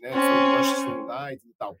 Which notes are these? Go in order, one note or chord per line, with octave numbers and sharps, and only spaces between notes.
C4 C#4